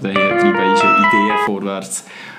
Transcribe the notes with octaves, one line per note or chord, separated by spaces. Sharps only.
D5
F4
A#4
E5
B5
G#4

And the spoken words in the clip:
daher, treibe Ideen vorwärts,